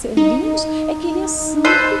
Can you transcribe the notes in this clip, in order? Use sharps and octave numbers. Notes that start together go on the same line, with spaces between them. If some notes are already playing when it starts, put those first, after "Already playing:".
D#4
A4 B4 C5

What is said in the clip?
servimos é que ele é santo,